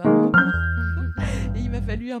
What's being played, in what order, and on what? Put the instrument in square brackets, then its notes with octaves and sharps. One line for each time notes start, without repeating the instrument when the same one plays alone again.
[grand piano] D#3 G#3 A#3
[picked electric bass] F3 F#3 [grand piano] F6 G6
[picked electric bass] E2
A1 G2